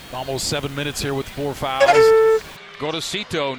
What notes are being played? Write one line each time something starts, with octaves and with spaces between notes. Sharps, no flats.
C#5
F5
A4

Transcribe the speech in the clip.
almost seven minutes here with four fouls. Gorosito